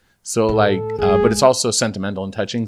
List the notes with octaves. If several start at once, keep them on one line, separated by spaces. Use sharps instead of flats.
A2 A4
D#1 G#2 G#4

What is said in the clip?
So like, uh, but it's also sentimental and touching.